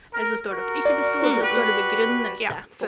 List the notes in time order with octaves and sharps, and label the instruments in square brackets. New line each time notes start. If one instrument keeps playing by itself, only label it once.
[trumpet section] A#4
F#4 A#4
[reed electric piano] D5
[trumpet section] F#4 G4 B4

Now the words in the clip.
eller så står det at du ikke besto, og så står det begrunnelse Ja, på